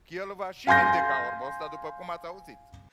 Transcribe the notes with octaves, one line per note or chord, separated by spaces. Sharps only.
F5 G#5 C6 G6 A#6